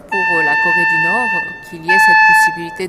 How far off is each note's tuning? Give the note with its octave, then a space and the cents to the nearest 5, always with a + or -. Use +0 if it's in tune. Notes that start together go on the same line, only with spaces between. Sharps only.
A5 +25
A5 -15